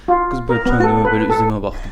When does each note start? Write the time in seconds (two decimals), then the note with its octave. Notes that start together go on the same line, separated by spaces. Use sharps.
0.08 F4
0.49 A#4
0.66 B3
0.84 A4
1.05 B4
1.30 A4